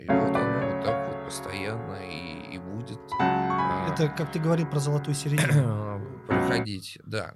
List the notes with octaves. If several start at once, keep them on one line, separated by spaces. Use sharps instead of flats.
D2 C#3 F#3 A3 C#4 C#5 F5
B4 D5
C#5
C#5 F5
B5
C#2 C#3 F#3 F#5 A5
C#6
G#5 B5
C#2 B2 F#3 C#4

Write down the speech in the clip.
И вот оно вот так вот постоянно и, и будет. э, Это, как ты говорил про золотую середину. проходить, да.